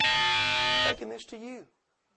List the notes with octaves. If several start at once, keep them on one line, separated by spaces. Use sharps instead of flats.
D#5 A5